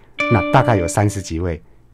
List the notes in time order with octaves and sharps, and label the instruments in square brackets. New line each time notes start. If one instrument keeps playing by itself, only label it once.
[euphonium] D4 [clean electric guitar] D5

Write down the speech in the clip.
那大概有三十几位。